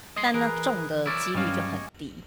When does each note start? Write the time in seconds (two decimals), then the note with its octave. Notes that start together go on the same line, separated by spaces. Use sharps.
0.16 D#5 C6
0.34 E3 G#4 A#4 B4
1.06 E4 A#4 C#5 D5
1.35 G2 F#3 G3 C#4 D#5 F5 G#5 C#6